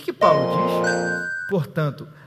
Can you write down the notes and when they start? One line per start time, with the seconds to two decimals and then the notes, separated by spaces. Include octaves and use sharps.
0.21 F2 A#2 F3 D#5 C6
0.84 F#6 G6